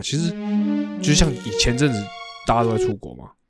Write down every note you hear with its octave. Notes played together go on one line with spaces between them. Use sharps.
G#3
D4
F#3
A#4
F5
C#6
F#4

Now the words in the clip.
其实就像你前阵子大家都在出国嘛，